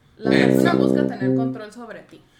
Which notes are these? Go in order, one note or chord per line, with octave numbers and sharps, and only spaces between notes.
C2
C2
C3